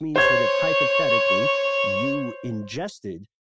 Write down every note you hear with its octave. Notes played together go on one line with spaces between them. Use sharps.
C5 C#5 G#6